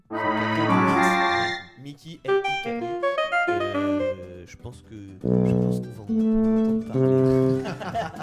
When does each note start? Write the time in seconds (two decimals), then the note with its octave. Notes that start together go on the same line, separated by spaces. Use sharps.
0.10 A2 D#4 B5
0.67 F#3 G#3 C#4 A5 C#6 D6
0.95 F4 G5 A6 A#6 C7
2.28 G4
2.45 G5
2.65 A#3
2.81 F4
3.03 C#5
3.18 D#5
3.32 F5
3.47 F4
3.60 D#5
3.74 D4
4.00 C5
5.24 B1
6.09 A3
6.95 C3